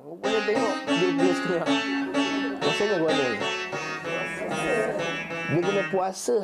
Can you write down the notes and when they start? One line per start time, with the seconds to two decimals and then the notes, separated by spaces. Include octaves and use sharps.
0.24 G#3 C4
0.55 C4 D#4
0.87 A3 C#4
1.18 G#3 C4
1.66 A3 C#4
2.14 A3 C#4
2.62 F#3 A3
3.08 G#3 C4
3.40 F#3 A3
3.72 D#3 F#3
4.04 E3
4.51 D#3
4.99 E3
5.30 E3
5.62 D#3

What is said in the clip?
Rupanya tengok jus-jus tengah macam mana guna ni? Dia kena puasa